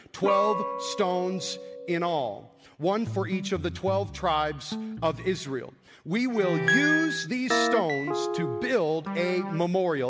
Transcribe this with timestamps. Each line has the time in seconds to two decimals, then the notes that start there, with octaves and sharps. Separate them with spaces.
0.24 C#4 B4 C#5
3.06 A2
3.32 G3
3.55 F2
3.87 G#2
4.08 C#2
4.72 A3
4.97 A#1
6.33 E3 G4
6.68 G#6
7.50 A#3 E4 E6 A6 A#6
7.90 B6
8.07 F4 G#4
9.06 G3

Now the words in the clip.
Twelve stones in all. One for each of the twelve tribes of Israel. We will use these stones to build a memorial.